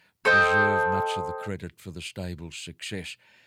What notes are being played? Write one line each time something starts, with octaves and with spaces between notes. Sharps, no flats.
A4 C5 D#5 G5